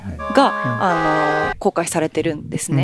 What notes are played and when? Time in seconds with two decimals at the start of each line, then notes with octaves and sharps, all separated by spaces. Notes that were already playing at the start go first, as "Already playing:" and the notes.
0.19 G#3 C#5 D6
0.89 G4 G#4 C5 F#5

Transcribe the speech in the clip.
が、うん。あの公開されてるんですね。